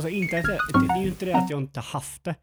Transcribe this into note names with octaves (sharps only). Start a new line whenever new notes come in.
D#7
C#7
C7
A#6
G#1 F6 G#6
D#6 F#6
G#2 F#3 C4 C#6 F6
F#5 A#5
G#1
F#3 C4 F#5 A#5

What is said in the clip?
Så inte att jag, det det är ju inte det att jag inte haft det.